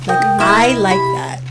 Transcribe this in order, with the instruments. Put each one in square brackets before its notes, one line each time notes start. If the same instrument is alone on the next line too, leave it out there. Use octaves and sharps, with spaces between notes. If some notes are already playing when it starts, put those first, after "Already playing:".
[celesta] A#4 G5 G6 [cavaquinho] D#5
[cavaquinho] E4 D#5 [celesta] E5 F6 E7
[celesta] G4 [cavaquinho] B5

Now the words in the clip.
like Mm-hmm. i like that